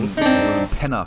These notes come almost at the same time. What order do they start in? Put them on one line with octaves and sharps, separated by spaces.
D#4 D4 C4